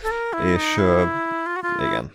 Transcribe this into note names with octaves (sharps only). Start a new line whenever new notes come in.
A4
A#4
E4
D#4
E4
F4
F#4
F4
E4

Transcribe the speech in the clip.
és igen.